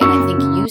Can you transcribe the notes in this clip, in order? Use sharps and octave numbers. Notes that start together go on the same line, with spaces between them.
F#2 C#6 E6
C#3
C#3